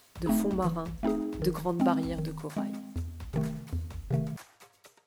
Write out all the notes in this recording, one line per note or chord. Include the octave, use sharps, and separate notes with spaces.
A3 C4 D#4 G#4
E3
A3 C4 D#4 G#4
D#3
G#3 C4
D#3
G#3 C4
E2
C3 D#3 A3
E2
C3 D#3 A3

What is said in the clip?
de fonds marins, de grandes barrières de corail.